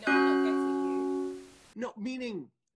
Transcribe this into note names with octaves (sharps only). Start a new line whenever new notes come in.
C#4 F#4 F#6